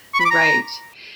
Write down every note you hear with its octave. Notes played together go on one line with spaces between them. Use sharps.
C#6
B5
D6
A#5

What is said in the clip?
Right.